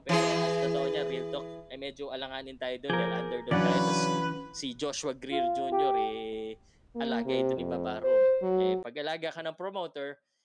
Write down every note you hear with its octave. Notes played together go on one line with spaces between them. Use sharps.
E3 G#4
F3 G#4 A#4 D6 G6
C#3 E3 F#3 C#4 D4 B4 D5 F#5
F4
G4
A#3
C3
F2
C5
F#3